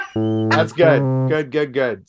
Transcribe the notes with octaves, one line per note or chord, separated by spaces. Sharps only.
A2
C#3
C3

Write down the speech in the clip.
That's good. Good, good, good.